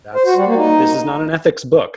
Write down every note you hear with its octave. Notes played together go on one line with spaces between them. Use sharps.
C5
F#4
G3
A#3
D#4